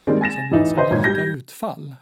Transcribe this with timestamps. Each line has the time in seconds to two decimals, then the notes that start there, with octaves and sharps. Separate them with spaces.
0.07 D#3 G3 G#3 A#3 C4 D5
0.21 G#5 A6 A#6 E7
0.52 A1 E2 E3 D#4
0.76 F#4 B4 C5 D#5 E5
0.91 G#1 A#2 C#5 G#6
1.04 G3 G6 A#6